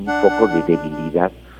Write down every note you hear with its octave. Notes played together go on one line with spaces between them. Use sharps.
D4 F#5
D4
D4
D4
D4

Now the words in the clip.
foco de debilidad